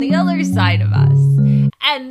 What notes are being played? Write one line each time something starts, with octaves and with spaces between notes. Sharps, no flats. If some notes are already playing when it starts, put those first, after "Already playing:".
Already playing: C#4
F#3
G#2
C#3
G#3